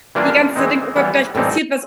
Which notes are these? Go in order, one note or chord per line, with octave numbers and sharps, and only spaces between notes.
E3 G3 A#3 D4 F4
E3 G#3 C4 D#4
E3 G3 B3
A2 E3 G3 C4 D#4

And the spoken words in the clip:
die ganze Zeit denkt, oh Gott, gleich passiert was.